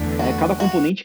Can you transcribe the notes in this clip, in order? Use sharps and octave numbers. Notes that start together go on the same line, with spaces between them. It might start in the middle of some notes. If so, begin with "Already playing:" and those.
Already playing: E2 D3 A3
F#4
F#4